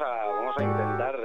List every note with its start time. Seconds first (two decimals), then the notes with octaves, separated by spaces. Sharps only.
0.23 G#4 D#6
0.58 G#2 F#4 G4 A4 D5